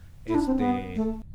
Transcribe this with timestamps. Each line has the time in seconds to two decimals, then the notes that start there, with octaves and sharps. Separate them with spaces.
0.28 E4
0.35 D4
0.47 C4
0.59 B3
0.96 A3